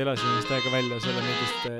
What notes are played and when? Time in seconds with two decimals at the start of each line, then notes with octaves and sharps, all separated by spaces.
0.17 G#3 D#4
0.45 C5
1.03 F#3
1.21 B3 G#4
1.51 A#4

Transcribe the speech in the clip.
elasin ennast täiega välja selle mingist,